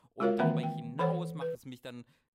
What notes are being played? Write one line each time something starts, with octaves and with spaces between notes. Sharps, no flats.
G#3 F4 F#4 A#4 C#5 F5
D#3 E3 A#3 C4 E5 F#5
G5
E3 A4 C5 C#5 F#5
B4